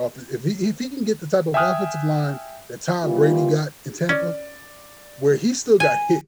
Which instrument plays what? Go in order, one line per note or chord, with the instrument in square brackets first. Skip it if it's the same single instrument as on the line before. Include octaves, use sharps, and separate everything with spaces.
[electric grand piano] E5 G5 G#5 D#6 F6 F#6
[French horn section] E3 G3 A#3 F4
[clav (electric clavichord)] C#4 [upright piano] D5
[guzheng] G#5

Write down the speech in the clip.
offense. If he if he can get the type of offensive line that Tom Brady got in Tampa, where he still got hit,